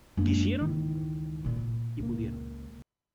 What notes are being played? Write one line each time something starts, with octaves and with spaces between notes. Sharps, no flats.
F#2 G#3 A#3 D4
C#2 G#2 D#3 E3
A#2 E4
C#2 A#3